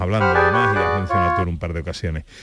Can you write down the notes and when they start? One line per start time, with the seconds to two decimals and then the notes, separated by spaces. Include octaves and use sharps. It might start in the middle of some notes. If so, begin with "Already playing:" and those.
0.20 G4 C5 F#5 B5 F6
0.35 G4 G#4 B4 D5 G#5 A5
0.53 G4 B4 C#5
0.75 F#4 G#4 B4 D5 D6 F#6
1.09 F4 C#5